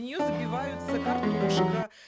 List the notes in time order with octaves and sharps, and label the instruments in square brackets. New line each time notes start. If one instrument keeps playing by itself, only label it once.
[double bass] E2 [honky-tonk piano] D4
[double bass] F2
[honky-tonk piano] C#4
B3
[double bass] E2 [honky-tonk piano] G#3
[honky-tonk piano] G3
F#3